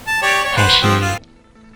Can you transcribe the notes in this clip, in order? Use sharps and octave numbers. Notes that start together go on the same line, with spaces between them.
A5
G4 C#5 D5
C#5
B4 C5 F#5
F3 C4
F4